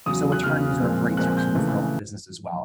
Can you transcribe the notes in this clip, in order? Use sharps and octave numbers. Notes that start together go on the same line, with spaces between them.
E2 C#3 F#3 D#6
F#6
E2 C#3 F#3 F6
A#2 F3 G#3 C4
A#2 F3 G#3 C4 F#6
G6
C#3 E3 A3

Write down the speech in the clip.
So attorneys are a great source of referral business as well.